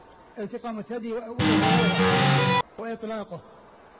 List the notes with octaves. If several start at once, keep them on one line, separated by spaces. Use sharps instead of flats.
G2 D#3
F3 G5
A#4
F#2
C#3 G4
B4